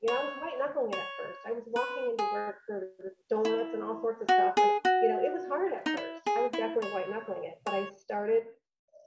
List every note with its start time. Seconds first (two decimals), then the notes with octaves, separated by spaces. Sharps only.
0.08 C#5
0.92 C#5
1.76 B4
2.19 G#4
3.45 E4
4.29 F#4
4.57 G#4
4.85 F#4
5.86 D#4
5.97 E4
6.26 G#4
6.53 E4
6.82 C#5
7.67 C#5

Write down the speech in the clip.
You know, I was white knuckling it at first. I was walking into work for donuts and all sorts of stuff, and you know, it was hard at first. I was definitely white knuckling it, but I started